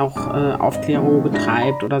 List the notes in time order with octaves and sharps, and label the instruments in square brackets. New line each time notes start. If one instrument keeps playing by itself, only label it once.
[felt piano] B1 F#2 G#3 C#4 D6
G#1 D#5
B2 D#3 F3 A3 C4
G#2 G#3 D4 E4 F#4 A#6
D5 A#5 B5